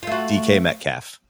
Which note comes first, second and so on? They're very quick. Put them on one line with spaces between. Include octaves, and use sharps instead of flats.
F4 A3 F#4